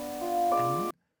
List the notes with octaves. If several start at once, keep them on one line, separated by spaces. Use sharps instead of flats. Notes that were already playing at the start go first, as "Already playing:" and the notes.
Already playing: B3 D4
F4
G#3 D5